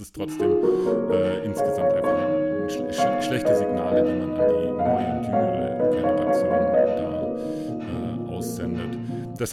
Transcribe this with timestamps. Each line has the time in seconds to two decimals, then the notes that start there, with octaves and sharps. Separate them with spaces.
0.16 D#3
0.39 D#3 F4 G#4
0.63 F#3 F#4 A#4
0.86 A#3 A#4 C#5
1.09 D#3 A#4 C#5
1.34 D#3
1.57 G#3 C#5 F5
1.80 B3 C#5 F5
2.04 D#3 C#5 F5
2.28 D#3
2.51 G#3
2.75 B3
2.97 D#3 C#5 F5
3.22 D#3
3.45 G#3 B4 D#5
3.68 B3
3.91 D#3 B4 D#5
4.16 D#3
4.39 G#3 B4 D#5
4.63 B3
4.79 F5
4.85 A#2 D#5 F#5
5.10 A#2
5.32 F#3 C#5 F5
5.56 B3
5.79 D#3 B4 D#5
6.03 D#3 C#5 F5
6.27 F#3 C#5 F5
6.50 A#3 C#5 F5
6.73 A#3 B4 D#5
6.97 D#3
7.22 A#3
7.45 D#3
7.68 A#2
7.92 A#2
8.15 F3
8.39 A#3
8.62 A#2
8.85 A#2
9.09 F3